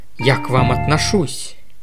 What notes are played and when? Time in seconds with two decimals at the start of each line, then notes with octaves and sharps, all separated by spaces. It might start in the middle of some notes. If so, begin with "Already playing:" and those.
0.19 D4 A#5 D7
0.58 D2 G#2 F5 A5 C7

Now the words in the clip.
я к вам отношусь.